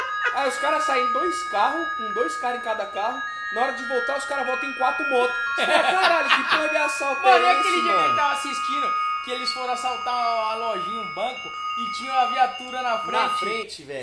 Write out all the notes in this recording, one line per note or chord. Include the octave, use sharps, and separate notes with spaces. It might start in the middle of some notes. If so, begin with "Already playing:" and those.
Already playing: D#6
G#6
G#6
C#7
D#6
G#6
D#6
D#6
C#7
G#6
G#6
G#6
G#6
G#6
G#6
G#6
G#6
G#6
F7
G#6
A#6
A#6
A#6
F6
F6
F6
F6
D#7
F6
F6
F6
F6
G#6
C#6
C#6
C#6
C#6
D#7
C#6
D#7
D#7
C#6
D#7
C#6
D#6
C#7
D#6
D#6
F7
F7
F7
F7
C#7
C#7
C#7
D#6
C#7
F7
D#6
F7
D#6
C#7
D#6
D#6
D#6
C#7
C#7
C#7
F7
D#6
F7
C#7
D#6
F7
F7
F7
F7
F7
D#6
F7
C#7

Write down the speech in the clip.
Aí os caras saem em dois carros, com dois caras em cada carro. Na hora de voltar, os caras voltam em quatro motos. Você fala, caralho, que porra de assalto Mano, e é aquele esse, dia que a gente tava assistindo, que eles foram assaltar a lojinha, um banco, e tinha uma viatura na frente. Na frente, velho.